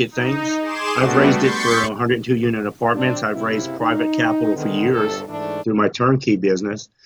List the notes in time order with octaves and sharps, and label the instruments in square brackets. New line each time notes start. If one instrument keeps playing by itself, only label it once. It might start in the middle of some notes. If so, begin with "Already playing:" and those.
[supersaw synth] D#4
G#4 C6 D6 E7
G3 A3 B3 D4 F#4
C6 C#6 G6 A6 B6 C#7
[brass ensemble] G2 C4 D4
F#1 C3 A#3 E4
D#4
D3 D#3 G#3 B3
G1 C2 A4
G#2 E3 A3 D4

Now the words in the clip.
at things. I've raised it for 102 unit apartments. I've raised private capital for years through my turnkey business.